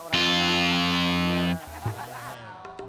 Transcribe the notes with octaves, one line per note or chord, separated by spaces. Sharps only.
F2 F4